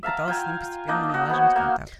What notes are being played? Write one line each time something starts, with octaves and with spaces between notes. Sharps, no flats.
E5 F5 A5 A#5
F4 G5 G#5 A#5
A#3 D4 D#4 D#5
F#4 D#5
B3 C5 C#5
A#3 F#4 F5